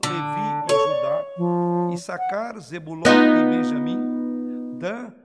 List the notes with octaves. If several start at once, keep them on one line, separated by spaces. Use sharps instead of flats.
D3
A4 C#5
D5
F3
F#5
B3 D#4 F4